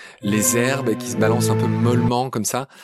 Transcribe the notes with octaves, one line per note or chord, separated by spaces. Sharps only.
B2 C5
B2
A2 E3 A4
A2 E3 A4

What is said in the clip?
les herbes et qui se balancent un peu mollement comme ça.